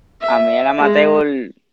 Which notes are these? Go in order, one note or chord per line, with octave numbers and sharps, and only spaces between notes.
E5
G#3